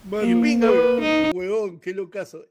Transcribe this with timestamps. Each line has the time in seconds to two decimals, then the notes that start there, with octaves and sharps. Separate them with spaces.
0.20 A#3
0.64 B4
1.01 D#4